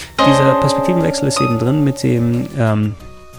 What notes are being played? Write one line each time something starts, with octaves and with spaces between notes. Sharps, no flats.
C#4 D4 G#4 C5 D#5
D#6